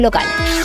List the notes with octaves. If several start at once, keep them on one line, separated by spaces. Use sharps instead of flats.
E4
D#4 G#4
E4
E4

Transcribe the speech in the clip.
local.